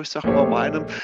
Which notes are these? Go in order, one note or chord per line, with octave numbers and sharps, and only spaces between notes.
A#1 A3 G4 C5 C#5